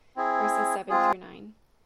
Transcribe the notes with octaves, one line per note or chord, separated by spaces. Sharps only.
C4 E4 G#4
G#3 C4 F4 G#4